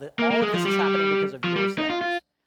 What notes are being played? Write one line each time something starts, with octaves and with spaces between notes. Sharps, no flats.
A#3
A#3
G#3
F3
G3
F3
G3
D#4
F4
F4